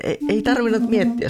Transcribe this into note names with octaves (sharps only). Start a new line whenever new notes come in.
D4
C#4
B3
A#3
B3
A#3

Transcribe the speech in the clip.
ei, ei tarvinnut miettiä